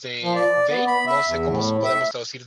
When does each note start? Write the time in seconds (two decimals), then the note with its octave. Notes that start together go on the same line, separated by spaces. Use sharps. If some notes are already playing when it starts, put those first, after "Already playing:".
0.23 F3
0.35 D5
0.70 B3
0.87 B5
1.06 E5
1.27 E2
1.48 A2
1.84 E5